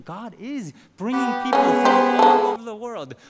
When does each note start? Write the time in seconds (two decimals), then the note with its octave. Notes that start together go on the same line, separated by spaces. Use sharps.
1.13 B3 G4
1.53 G#3 B3 C#4 G#4
1.85 G4 C5
2.19 G#3 A4